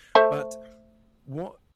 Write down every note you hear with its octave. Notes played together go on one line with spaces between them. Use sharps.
A3 C5 E5